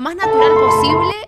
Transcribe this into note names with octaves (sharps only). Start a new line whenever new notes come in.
A4 A5
B5
C6
B5
B5
C6